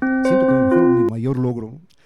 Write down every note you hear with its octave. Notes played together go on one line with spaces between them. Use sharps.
C4
C5
C4
F4